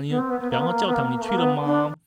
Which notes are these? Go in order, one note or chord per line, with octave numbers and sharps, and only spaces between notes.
B3
C4
B3
B3
A#3
B3
A#3
B3
A#3
A3
A#3
B3
D4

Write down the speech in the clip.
你比方说教堂你去了吗？